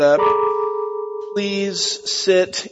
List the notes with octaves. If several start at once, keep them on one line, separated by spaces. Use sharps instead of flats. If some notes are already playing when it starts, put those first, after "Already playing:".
G#4 A4 A#5 B5 D6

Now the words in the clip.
up. Please sit